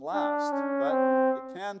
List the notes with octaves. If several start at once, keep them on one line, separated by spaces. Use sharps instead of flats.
D4
C#4
C4